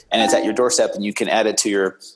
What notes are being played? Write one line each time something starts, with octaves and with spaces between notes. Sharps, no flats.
F5
C#4
E4